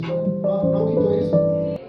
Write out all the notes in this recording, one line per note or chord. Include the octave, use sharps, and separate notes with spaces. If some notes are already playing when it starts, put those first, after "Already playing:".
Already playing: E3
C5
G3
D5
A1 C5
A4
G2 B4
E3 D5